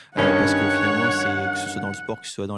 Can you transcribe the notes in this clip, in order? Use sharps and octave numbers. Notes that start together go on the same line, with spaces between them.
G2 D#3 C#4 C#5 F#5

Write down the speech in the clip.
euh, parce que finalement, c'est que ce soit dans le sport, que ce soit dans